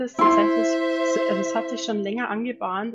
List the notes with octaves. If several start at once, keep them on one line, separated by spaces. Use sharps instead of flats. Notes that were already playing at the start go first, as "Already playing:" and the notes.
E4 C5 E5 C6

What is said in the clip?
es tatsächlich, also es hat sich schon länger angebahnt.